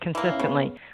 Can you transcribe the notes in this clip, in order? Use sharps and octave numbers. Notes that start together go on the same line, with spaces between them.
E3 A#3
C#4
C#3 B3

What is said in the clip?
consistently.